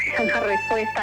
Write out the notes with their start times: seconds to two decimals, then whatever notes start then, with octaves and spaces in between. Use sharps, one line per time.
0.11 D5
0.50 A5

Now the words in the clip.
la respuesta.